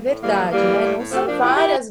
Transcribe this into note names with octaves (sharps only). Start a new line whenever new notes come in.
A2
E3 G3 A#3
A2
E3 G3 A#3
A2
A2
A2
F3 A3 C4
F3 A#3 D4
A#2 E4 G4
A#2 E4 G4